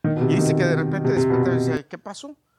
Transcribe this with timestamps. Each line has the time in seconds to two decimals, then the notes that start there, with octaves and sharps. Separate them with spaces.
0.04 D#3
0.16 B2
0.21 C3
0.38 D#3
1.05 C3
1.17 C3
1.30 B2
1.43 B2